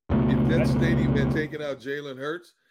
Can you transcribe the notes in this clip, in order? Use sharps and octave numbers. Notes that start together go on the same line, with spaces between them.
F1 C#2 B2 A3